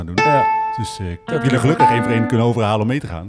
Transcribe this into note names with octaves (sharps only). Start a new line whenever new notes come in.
A4
A#3
B3 D4 A5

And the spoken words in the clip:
gaan doen. Ja. Dus eh, ik heb jullie gelukkig één voor één kunnen overhalen om mee te gaan.